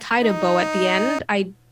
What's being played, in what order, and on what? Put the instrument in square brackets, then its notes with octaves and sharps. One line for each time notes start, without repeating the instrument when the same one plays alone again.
[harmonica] D#4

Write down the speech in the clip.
tied a bow at the end i